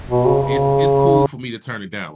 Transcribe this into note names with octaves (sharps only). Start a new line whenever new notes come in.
B2
C#3
C#3